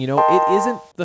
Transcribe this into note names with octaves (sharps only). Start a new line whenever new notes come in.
A#4 D#5 G5 A5 C6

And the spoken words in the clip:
you know, it isn't the